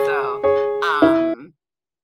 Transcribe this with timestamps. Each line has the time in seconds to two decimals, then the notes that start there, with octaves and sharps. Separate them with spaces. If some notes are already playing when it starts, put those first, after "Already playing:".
Already playing: G#4 C#5
0.44 G#4 C#5
1.02 E4